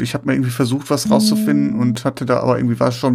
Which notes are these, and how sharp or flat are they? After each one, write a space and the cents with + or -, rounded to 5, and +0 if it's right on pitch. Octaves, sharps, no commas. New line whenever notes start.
A3 -40